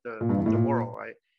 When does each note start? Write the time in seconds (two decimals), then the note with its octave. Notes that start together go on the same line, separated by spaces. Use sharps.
0.21 A#2
0.29 G2
0.37 E2
0.46 A2
0.54 A#2